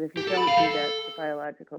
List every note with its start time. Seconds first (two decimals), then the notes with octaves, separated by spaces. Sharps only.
0.17 G4
0.27 A4
0.37 B5
0.47 F5
0.57 A4